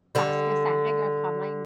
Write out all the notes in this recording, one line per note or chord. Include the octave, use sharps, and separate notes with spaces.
D3 G3